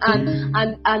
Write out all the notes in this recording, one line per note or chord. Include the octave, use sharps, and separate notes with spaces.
G#3
C3
C#3
D#4
C#3